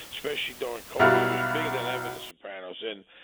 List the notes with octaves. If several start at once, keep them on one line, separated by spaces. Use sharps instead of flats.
B1 G3 E4 F#4 F5